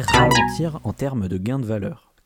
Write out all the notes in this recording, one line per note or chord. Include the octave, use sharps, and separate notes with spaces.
A#5
C2 B2 A5 B5
B5
G#5 A#5